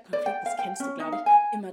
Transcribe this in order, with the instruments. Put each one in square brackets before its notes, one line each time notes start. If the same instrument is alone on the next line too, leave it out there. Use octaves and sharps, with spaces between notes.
[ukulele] D5
G5
F5
G5
C#4
D#4
F5
G#5